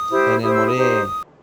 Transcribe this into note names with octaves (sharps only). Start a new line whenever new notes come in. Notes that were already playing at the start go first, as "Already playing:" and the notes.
Already playing: D#6
E4 G4 C5
E4 G4 C5 D#6
E6
D#6
D#4 G4 C5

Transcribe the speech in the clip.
en el Moré,